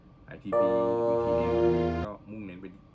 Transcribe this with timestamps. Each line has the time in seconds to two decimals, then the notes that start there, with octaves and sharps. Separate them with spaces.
0.53 A#2 D5
1.08 E2 F4